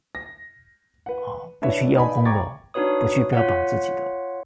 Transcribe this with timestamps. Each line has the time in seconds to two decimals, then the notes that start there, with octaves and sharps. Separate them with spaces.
0.15 A#6
1.06 B4 F#5
1.62 D4 E4 B4 C#5 E5
1.95 B3 D#4 D5 G#5 A5 B5
2.25 G5 A#5 C#6 D6 G#6 A6
2.74 D4 D#4 F#4 B4 C#5 D#6
3.33 F4 C#5 F#5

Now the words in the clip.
啊，不去邀功的，不去标榜自己的，